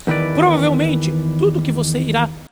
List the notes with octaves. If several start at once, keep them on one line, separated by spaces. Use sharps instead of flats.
E2 D#3 E4 B4 D5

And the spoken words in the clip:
Provavelmente, tudo que você irá.